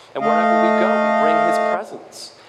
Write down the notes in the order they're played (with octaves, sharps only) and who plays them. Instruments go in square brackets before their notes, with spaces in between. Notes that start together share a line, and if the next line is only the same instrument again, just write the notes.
[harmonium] A3 D#5 F5